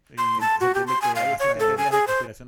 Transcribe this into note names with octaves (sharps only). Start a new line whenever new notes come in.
C6
A5
F#4
G4
C6
G#5
F5
C#5
A4
G#5
G#4
C5